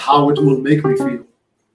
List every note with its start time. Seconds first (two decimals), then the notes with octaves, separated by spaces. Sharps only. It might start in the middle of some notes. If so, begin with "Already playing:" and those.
0.12 A4
0.37 G4
0.84 G4
1.00 C#4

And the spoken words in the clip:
how it will make me feel.